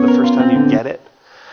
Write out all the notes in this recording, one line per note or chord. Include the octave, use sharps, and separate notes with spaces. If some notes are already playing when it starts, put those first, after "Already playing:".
Already playing: B3 C#4 C#5
A#4
F4
C4
D3